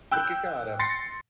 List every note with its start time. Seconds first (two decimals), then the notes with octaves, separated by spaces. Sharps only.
0.11 G5 E6 F#6 G6
0.79 C6 A6 A#6 C7 C#7